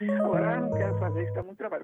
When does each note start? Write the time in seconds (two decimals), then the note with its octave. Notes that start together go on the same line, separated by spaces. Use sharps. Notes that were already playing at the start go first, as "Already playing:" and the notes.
Already playing: G#3
0.09 C#5
0.20 D#5
0.33 E3
0.72 G#2 A#4
0.81 B4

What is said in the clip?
Agora, ah, não quero fazer isso, dá muito trabalho.